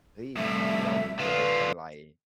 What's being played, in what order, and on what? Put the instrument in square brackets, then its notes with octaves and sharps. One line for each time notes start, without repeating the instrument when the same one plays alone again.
[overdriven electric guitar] C2 A2 [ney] E5
[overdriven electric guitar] D3 F4 [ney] B4